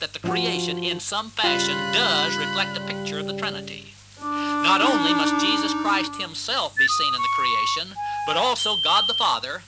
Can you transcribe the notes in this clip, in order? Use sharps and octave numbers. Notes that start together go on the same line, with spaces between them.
F3 F4 F#4
C#3 G3 F4 B5 F#6
D4 D6
D#4
A6
D#6
C#6
G#5
G7